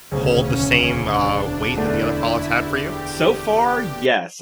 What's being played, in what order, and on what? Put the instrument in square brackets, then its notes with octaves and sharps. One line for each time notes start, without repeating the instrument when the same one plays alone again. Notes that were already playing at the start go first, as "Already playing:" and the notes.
[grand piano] E1 D2 C#3 [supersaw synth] C#4
[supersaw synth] C#4
D4
D4
[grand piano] E2 D3 A3 D4 [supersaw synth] E4
[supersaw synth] G4